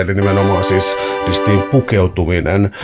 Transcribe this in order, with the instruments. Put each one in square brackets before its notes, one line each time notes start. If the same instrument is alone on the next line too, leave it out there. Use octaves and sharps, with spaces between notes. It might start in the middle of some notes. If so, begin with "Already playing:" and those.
[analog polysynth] D4 G4 D5 [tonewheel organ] B4